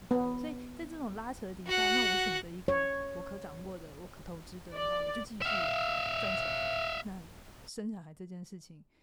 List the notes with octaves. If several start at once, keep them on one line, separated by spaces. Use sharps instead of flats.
B3
F#4 F#5
C#5
D5
E5 F5